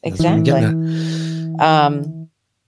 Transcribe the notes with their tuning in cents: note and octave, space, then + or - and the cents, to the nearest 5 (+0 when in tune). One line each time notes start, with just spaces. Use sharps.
E3 -30